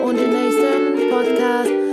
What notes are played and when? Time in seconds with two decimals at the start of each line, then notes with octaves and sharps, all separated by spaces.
0.14 A4
0.96 A#4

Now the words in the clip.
und den nächsten Podcast